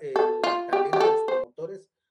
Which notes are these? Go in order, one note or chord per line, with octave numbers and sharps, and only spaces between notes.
A4
F4
G4
G4
A4
C5